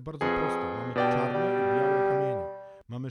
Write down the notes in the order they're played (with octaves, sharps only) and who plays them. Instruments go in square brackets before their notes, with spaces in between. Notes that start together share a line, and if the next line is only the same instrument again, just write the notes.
[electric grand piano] F2 G#4 [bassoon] B2
[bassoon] G2 [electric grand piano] B2 D5 G5
[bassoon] G3